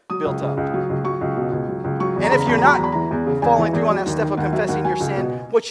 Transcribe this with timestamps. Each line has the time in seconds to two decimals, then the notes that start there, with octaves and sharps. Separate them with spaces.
0.10 F#3 D#6
0.25 C#2
0.41 C#3
0.57 C#2
0.74 F#3
0.90 C#2
1.04 F#3 C#6
1.21 C#2
1.37 B2
1.52 C#2
1.68 F#3
1.84 C#2
2.00 F#3 C#6
2.16 E2
2.24 A#5
2.31 C#3 B5
2.40 A#5
2.47 E2 B5
2.58 A#5
2.63 F#3 B5
2.75 E2 A#5
2.84 B5
2.92 E3 A#5
3.11 E2
3.26 C#3
3.42 E2 G#5
3.58 E3
3.73 E2
3.90 F#3
4.06 D#2
4.21 D#3
4.37 D#2 F#5
4.53 F#3 E5
4.68 D#2 F#5
4.85 F#3 G#5
5.00 C#2
5.17 B2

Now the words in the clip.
built up. And if you're not following through on that step of confessing your sin, what